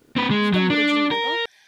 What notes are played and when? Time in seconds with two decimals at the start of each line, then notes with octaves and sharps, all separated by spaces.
0.16 C4 B4
0.31 G#3
0.54 F#3
0.70 D4
1.11 A#4